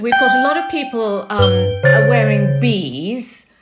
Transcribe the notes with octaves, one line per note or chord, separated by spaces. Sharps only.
G5
G2 B4 G7
C#3 C5 C#5 A6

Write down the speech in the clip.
We've got a lot of people um, wearing bees